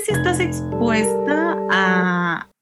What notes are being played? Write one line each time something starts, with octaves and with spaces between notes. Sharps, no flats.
F1 G#6
G3 A4
A#4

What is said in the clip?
si estás expuesta a,